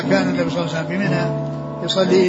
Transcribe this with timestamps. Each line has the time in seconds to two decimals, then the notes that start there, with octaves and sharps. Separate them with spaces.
0.03 G1 F2 C#3
1.03 D2 D3 A3 E4
2.02 A1 A2 E3 A#3